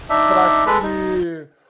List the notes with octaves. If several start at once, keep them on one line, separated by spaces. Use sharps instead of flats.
D4 D#4 E5
G#3 A4 B4
D#4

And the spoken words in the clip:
para que